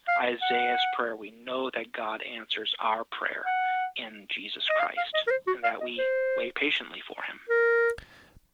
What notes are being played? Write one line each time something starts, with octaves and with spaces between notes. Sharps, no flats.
F5
F#5
F#5
D#5
F5
F5
D#5
A#4
C5
F#4
F5
D#5
C5
A#4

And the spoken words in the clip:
Isaiah's prayer. We know that God answers our prayer in Jesus Christ, and that we wait patiently for him.